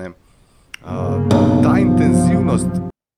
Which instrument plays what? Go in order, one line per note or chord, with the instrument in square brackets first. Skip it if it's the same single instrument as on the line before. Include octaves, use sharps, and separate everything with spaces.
[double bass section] G1 C#3 A#3
[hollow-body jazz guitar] B1
[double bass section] G2 C3 F3